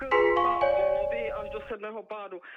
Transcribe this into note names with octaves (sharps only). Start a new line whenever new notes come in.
F4 G#4 B4 G#5 C6 B6
F5 G#5 C#6
C#5 D5 G#5